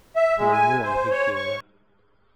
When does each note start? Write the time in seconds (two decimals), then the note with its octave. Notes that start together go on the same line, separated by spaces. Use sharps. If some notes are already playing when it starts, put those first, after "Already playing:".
0.16 E5
0.38 G#3
0.52 G#5
0.83 C5
1.11 C#5
1.35 C#6